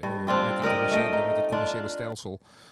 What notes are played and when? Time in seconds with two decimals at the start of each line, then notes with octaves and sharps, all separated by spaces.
0.03 G2
0.27 C4 D4 F4 G4
0.62 G4 A#4 D5 D#5
0.91 A3 D#5 G5
1.13 D#4
1.52 D4 F4